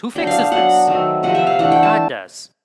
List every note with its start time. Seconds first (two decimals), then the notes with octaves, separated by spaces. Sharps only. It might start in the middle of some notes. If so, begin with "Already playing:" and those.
0.15 F#3 B3 D4 G5
0.27 F5
0.39 F5
0.51 F#3 B3 D4 F#5
0.87 D#3 F#3 A3 C4
1.23 C3 F3 A#3 F#5
1.35 E5
1.47 F5
1.59 E3 A3 D4 F#5
1.72 G5
1.83 A5